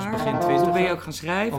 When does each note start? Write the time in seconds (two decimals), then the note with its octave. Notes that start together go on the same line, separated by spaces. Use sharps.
0.12 A3
0.18 D#3
0.25 A3
0.32 D#3
0.39 F3